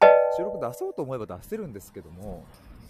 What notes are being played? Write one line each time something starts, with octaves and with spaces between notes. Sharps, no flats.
B4 D5 D#5 G5 A5